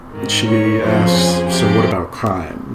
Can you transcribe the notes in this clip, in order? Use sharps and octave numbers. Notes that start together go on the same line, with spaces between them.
G#2 D#3
C#5
F2 C#3 F3 C5
G#4
F2 C3 F3 G4